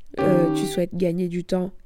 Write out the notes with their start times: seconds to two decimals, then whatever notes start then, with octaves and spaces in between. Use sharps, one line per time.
0.18 D#3 C#4 D#4 G4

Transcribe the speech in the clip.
euh, tu souhaites gagner du temps